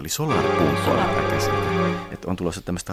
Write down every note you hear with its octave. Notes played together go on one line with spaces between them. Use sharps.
G2 F3 G4 G#4 C#5 D6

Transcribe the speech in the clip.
oli, solarpunkko oli tämä käsite, että on tulossa tämmöistä